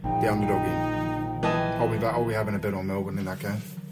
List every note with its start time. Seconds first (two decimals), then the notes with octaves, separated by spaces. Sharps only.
0.04 A#1 D#4 G5
1.43 E3 D#5 A5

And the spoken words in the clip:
the underdog in. I'll be back, I'll be having a bet on Melbourne in that game.